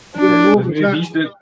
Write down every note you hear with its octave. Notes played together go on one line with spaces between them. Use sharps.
D4